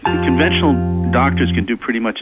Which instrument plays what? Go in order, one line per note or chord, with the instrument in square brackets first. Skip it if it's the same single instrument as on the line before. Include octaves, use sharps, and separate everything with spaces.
[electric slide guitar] F2 F4 G4 A5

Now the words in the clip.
conventional doctors can do pretty much